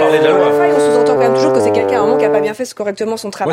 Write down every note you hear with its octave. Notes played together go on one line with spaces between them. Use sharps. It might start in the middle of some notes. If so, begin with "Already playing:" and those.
Already playing: D#3
D3
D3
C3
G#2
G2
D3